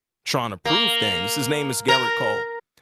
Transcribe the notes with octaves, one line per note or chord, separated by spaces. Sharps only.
A#3
A#4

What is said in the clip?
trying to prove things. His name is Gerrit Cole.